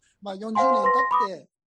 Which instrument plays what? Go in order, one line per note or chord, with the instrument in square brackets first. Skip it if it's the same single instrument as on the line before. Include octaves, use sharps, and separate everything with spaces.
[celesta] C5 F5 F#5 G#5 C6
B4 C6 A#6
A#6
B5 D6 D#6